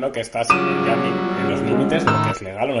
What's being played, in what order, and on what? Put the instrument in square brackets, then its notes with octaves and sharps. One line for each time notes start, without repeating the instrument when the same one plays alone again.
[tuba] C#3 [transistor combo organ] F#3 [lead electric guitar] G3 F4 [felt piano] D6 D#7 E7
[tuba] C#3
[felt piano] G#3
[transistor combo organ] A2 D#3 [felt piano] E6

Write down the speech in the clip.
diciendo que estás ya ni- en los límites de lo que es legal o no